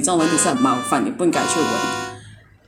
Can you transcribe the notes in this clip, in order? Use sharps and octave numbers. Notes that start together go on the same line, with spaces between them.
G#3 B3 C5
D5
F4 F#4 B4